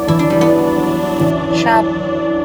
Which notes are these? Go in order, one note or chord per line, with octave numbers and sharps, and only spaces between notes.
E4
D4
G3
B3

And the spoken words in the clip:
شب